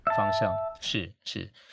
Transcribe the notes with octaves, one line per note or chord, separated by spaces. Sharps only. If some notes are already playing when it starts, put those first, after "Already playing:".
E5 A5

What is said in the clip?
方向，是是。